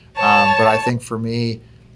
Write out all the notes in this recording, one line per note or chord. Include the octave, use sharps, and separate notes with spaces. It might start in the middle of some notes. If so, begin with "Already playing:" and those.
C#5 A5